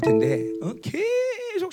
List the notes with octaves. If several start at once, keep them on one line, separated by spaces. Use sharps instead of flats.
E4 A4